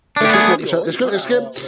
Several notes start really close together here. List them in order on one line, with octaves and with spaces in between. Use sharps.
D4 A3 G4 B3 G#4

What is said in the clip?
Eso es lo que, salió es que, es que